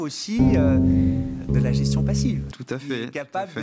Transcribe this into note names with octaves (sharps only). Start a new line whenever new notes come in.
E1 C#2 F#2 C3
C#2